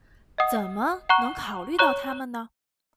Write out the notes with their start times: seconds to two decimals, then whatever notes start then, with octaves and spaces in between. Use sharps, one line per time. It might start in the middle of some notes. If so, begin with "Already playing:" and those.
0.38 D#5 F#5 D#6
1.09 F#5 A#5 C#6 F#6
1.79 C#5 A#5 C#6 F#6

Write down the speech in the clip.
怎么能考虑到它们呢？